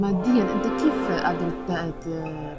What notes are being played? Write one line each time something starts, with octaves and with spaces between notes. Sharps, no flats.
G3 A#3 C4 D4 F4 A4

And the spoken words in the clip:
ماديا أنت كيف قادر ت- ت-